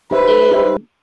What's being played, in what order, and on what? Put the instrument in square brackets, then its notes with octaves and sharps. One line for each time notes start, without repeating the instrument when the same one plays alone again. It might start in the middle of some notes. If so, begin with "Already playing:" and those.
[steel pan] D#4 G4 C5 E5 [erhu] B4
[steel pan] D#4 G4 C5 E5